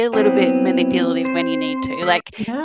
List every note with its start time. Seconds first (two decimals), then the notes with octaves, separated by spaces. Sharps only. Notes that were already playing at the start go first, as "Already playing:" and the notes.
0.13 F#3 B3 C4 E4
1.25 C5
2.02 A3 E5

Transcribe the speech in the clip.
a little bit manipulative when you need to. Like yeah.